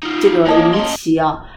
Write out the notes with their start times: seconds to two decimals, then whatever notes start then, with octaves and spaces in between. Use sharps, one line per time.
0.03 D#4 F4
0.46 A#3 C#4 A4 D#5
0.74 F#2 C6